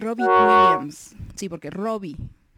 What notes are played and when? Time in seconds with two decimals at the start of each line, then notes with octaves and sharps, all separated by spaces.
0.21 F#4 A#4 C#5 F#5